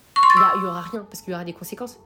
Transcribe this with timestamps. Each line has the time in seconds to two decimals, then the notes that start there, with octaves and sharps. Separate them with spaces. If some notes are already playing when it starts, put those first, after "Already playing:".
0.16 C#6
0.23 C6
0.30 A6
0.37 E6